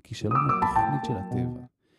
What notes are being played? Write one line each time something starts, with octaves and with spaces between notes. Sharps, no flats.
A2
D#6
D6 E6
F#3 A#3 D6 E6
A5 B5
A2 G5 A5
F#3 A#3
B2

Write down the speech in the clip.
כישלון הוא תוכנית של הטבע.